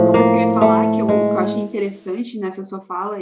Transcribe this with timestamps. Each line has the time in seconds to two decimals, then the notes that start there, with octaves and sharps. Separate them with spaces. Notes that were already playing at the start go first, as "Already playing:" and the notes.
Already playing: A2 F3
0.14 A#3
0.61 A3
1.09 G#3